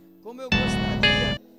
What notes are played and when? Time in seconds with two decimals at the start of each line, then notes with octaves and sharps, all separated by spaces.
0.52 D1 B1 G#3 F#4 A5
1.03 G#4 D5